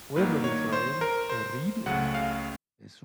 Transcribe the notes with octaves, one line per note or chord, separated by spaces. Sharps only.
G2 D#3 F#3 A#3 B4
C#5
C5
A#4
C5
C#2 C#3 F#3 A3 C#4 F#5
F5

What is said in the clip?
pueblo de Israel, terrible. Es